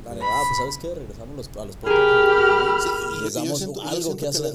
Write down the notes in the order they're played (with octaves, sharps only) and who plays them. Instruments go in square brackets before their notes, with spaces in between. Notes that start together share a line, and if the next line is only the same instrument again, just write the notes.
[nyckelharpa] B5
[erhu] G4 [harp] G#4 A#4 [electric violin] B5 F6